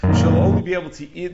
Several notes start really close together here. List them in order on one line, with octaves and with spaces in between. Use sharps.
F#2 D#3 A#2